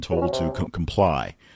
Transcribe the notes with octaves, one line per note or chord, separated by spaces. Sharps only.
F#3
B2
C#4
F#3
C3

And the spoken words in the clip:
told to co- comply